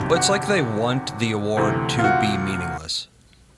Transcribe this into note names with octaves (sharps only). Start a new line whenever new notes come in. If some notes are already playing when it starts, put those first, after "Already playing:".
Already playing: G1 F2 C3 D#3 F#3 G4
F#4
D2 C3 E3 A3
F4
F#4